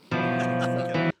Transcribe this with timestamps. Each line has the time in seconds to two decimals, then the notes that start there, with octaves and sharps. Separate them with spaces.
0.11 B2 F3 F#3 B3 E4
0.94 E3 F#3 B3 E4